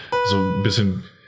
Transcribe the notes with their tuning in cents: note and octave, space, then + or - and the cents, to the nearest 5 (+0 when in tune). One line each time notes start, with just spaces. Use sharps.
B4 -15